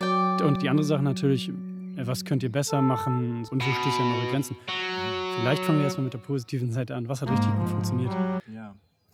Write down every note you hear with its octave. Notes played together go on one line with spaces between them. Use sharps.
F#3 D5 G5
A4
B2
F#3
G#2 A#3
G#2 F3
F#3 G3